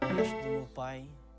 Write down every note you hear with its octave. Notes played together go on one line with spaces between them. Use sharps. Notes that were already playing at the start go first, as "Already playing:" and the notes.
C3
F#3
A3